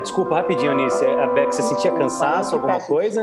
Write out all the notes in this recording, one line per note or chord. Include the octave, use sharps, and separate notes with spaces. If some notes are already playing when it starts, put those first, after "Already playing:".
Already playing: C5
B3
F4
F4
B3 D5
E5
F4 D5
F4
B3
C4
G3
G3
C4
C4
F4
C4
C4
F4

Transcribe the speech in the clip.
Desculpa, rapidinho, Nice. A Beca, você Desculpa, sentia cansaço, alguma coisa?